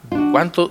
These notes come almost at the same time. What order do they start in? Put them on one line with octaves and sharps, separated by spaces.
F4 D4 F#4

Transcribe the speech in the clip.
¿Cuántos,